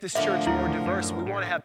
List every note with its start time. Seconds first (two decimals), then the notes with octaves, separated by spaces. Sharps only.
0.15 A2 D3 F3 A#3 B3 A#4 E5
0.47 D#2 E4
0.86 F#2
1.26 A2